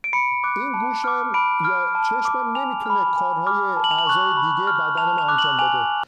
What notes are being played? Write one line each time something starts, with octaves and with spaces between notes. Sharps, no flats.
D7
B5 C#7
D6 F#6
A5
D6 F6
B5 D7
F6
A5
D6 F6
G#5 F7
B5 F6
G#5
B5 D6 F6
A5
F#7
F7
F#7
C#6 F#6
B5
F6
A5 F7
F7
D6 F#6
F#7
G#5 F7